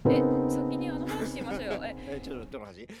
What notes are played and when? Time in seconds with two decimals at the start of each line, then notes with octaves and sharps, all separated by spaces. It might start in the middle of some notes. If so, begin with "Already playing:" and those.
0.05 C#3 B3 C4 D#4 A#4 B4